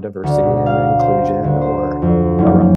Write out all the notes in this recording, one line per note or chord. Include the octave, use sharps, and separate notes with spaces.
D2
B2
F5
C5
D2
C5
F2
F#1